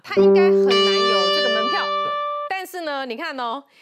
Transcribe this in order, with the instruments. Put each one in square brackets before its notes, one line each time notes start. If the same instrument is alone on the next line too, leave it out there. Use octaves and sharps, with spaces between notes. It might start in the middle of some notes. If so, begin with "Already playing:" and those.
[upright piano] G3
[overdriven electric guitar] D5